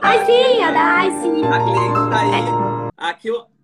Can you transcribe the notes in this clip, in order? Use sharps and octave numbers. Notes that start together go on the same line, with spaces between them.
G3 G5
A#3
D4
D4 A5
G3
A#3
A#2 A5
A#5
F4
C6
D4
E6
D4 A#5
F4
A#5
G3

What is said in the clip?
Ai, sim, a Dacia. A cliente tá aí. É. Aqui o,